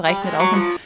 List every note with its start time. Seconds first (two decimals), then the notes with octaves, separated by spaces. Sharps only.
0.07 G3
0.23 G#3
0.39 F#3
0.54 F3